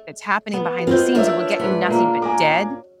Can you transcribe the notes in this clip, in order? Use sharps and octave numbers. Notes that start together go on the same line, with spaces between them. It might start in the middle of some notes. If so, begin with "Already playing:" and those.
B3
C4 F4 F#4 D#5 G6
D4 F4 A#4 C#5 E5 E6
G#2 D4 B4 F#5
A#2 A#3
A#3 G#5 A#5 D6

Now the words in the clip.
that's happening behind the scenes, it will get you nothing but dead